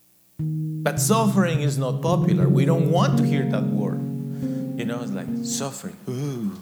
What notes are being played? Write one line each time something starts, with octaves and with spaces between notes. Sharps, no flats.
D#3
C3
C#3
F3
D#3
F3
F#3
C#3
C#3
A#3
C#4
C4
A#3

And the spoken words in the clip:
But suffering is not popular. We don't want to hear that word. You know, it's like suffering, ooh.